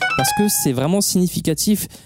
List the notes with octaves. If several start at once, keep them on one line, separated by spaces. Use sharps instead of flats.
F#5
E6
G5
G#5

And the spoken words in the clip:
Parce que c'est vraiment significatif